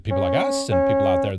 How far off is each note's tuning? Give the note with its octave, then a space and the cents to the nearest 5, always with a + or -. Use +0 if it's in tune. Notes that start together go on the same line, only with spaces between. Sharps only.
C#4 -15
C#4 -20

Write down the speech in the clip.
people like us and people out there